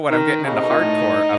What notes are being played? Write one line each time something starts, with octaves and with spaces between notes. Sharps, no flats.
D#3
C#3 D#4
C3
B2
A#2
A2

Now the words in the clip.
when I'm getting into hardcore, I'll